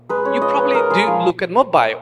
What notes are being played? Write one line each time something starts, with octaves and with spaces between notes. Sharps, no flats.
G#3 B4
C#4 C#5
F4 D#5
D#4 B4
D#4 A#4
G#3 G#4
F3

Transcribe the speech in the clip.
You probably do look at mobile.